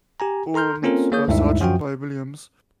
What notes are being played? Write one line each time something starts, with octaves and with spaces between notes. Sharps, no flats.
G4 G#5 A#5
A4 A#5 C6 F6 G6
A#3 C4 C#4 F4 A4 A#4
A#3 G#4 C#5 D#6 G6
D2 G2 G#3 D#4 E4 E5
F#2 F3 F4 F#4 G5